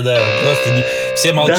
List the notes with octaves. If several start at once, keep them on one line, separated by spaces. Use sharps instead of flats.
C5 D5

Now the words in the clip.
да. Просто не... все молчат